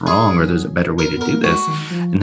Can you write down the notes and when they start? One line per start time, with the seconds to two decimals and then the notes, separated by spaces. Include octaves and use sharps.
0.07 G#4
0.30 F#3
0.99 A#4
1.16 B3 A#4
1.30 A#3
1.44 G#3 F#4
1.67 D#3
1.90 F3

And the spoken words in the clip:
wrong or there's a better way to do this. And